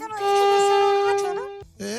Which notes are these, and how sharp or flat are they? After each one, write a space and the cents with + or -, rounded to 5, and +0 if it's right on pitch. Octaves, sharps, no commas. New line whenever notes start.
G4 +35